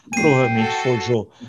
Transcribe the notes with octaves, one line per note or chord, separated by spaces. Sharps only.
G5 C7 D#7
F#4 A4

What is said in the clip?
provavelmente forjou